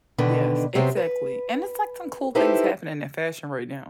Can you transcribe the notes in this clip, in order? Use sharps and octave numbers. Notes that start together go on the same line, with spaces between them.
B2 D3 D#3 D4 B4
C3 F#3 B3 C4
B4
D#4 E4 G4 A4 B4 C5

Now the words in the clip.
Yes, exactly. And it's like some cool things happening in fashion right now.